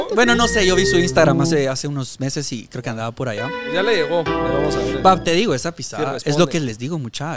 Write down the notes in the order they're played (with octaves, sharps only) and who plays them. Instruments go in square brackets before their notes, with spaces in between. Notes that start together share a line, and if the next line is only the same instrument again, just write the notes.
[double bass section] B1 F3 A#3 [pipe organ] A#6
[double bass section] C3 [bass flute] G4
[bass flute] E3
[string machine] A#3 C#4 A6 [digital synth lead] B4
[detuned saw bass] A#1 [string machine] G2 G#6 [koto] E3 [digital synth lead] G4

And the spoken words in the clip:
No. Bueno, no sé, yo vi su Instagram hace, hace unos meses y creo que andaba por allá. Pues ya le llegó. Ahí vamos a ver. Va, te digo, esa pisada es lo que les digo, mucha.